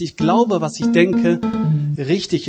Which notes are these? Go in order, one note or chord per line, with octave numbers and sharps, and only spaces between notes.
A3
A#3
A3
A#3
A#3
A3
A3
D#3
D3